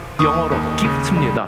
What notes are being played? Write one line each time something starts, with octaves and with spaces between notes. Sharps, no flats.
D#2 C#6 D#6
D#2
C#3
G3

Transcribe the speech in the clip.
영어로 gift입니다.